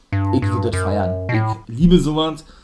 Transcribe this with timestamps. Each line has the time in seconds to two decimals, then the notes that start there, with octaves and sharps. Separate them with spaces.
0.12 G2
0.42 G2
0.73 F#2
1.29 B2
1.34 A2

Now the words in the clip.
Ich würde das feiern. Ich liebe sowas,